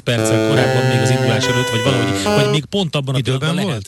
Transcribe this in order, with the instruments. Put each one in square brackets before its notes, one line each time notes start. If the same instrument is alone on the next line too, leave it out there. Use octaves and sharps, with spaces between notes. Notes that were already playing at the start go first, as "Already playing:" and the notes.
[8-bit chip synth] A2
C3
B4
G2
G#3